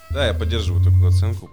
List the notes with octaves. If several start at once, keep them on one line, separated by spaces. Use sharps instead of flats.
E2
F#2